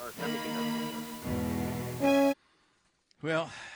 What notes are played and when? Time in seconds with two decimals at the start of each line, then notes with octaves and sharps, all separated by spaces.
0.17 D#3 A#3 B5
1.23 E2 G#2 B2
2.01 C#4 E5 G#5